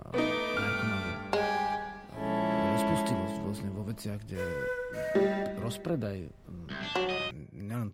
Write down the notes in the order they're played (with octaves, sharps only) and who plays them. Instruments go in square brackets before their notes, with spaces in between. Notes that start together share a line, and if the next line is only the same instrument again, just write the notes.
[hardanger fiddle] A3 D6 [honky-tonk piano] B3 D#4
[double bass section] G2 [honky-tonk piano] F6
[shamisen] G#3 [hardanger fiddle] G4 G#5
[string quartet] F3 G#3 C#4 E4 A4
[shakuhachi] B4
D#5
[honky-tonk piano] G3
[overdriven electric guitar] C2
D4
[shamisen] F#3
[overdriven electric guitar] D#5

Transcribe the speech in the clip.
um, narkomania, rozpustilosť vlastne vo veciach, kde rozpredaj nielen